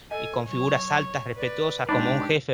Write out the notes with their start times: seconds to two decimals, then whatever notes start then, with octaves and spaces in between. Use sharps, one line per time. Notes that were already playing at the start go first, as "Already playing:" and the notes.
0.11 A4 D#5 G#5
0.47 F#3 C#5
1.35 B4 D5
1.89 G#3 D4 D#4 G4 C#5 B5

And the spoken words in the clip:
y con figuras altas, respetuosas, como un jefe,